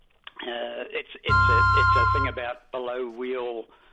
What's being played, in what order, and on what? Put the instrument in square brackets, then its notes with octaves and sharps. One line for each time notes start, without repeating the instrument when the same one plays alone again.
[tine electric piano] C2 G2 [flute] C6 [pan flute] F6